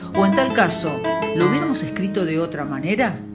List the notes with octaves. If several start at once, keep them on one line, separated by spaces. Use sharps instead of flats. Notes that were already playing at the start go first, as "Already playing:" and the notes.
E4
E4
A4
A3
A4
E4
A4
D3